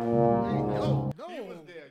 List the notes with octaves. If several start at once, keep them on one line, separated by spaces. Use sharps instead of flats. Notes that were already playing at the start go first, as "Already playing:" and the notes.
Already playing: A#2
C#2
G3
C#2 G#2
G3
C#2